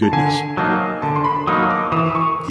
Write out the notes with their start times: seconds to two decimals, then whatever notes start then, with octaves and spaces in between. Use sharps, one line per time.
0.02 A5
0.13 D3 G#5
0.57 F#3 A#3 D#4 A5
1.02 D3 A5
1.16 C6
1.24 B5
1.47 F#3 A#3 D#4 D#6
1.70 D6
1.92 E3 D#6
2.15 C#6